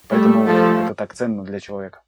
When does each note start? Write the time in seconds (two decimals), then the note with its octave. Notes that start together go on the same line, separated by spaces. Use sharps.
0.11 G3 A3 A4
0.46 F3 A3 A4